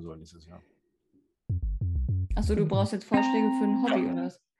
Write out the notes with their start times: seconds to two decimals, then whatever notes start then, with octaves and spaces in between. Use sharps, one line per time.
1.50 F2
1.63 G1
1.81 F2
1.95 B1
2.09 F#2
2.30 F1
2.44 D2
2.57 D#3
2.73 G#2
3.14 C4 A#5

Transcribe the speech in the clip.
soll nächstes Jahr. Achso, du brauchst jetzt Vorschläge für ein Hobby oder was?